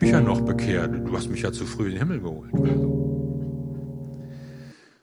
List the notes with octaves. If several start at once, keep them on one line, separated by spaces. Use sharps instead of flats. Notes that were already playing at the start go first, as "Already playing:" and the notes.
C2 A#2 G3 A#3 F4
D#2 C#3 G3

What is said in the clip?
mich ja noch bekehrt, du hast mich ja zu früh in den Himmel geholt oder so.